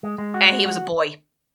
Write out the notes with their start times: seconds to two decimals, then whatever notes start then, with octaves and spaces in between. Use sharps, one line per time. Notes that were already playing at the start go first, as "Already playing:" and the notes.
0.03 G#3
0.18 G#3
0.34 F#4
0.50 G#3
0.66 F#4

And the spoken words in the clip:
Uh, he was a boy.